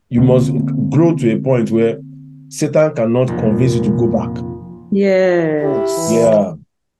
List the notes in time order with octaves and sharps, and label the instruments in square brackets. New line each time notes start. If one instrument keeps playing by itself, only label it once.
[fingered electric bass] D3 F#3 A#3 C4
[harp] F1 [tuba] A#2
[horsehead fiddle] E4 [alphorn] G4
[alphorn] E3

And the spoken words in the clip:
You must grow to a point where Satan cannot convince you to go back. Yes. Yeah.